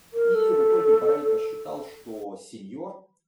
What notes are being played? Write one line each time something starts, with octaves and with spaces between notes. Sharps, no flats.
A#4
A4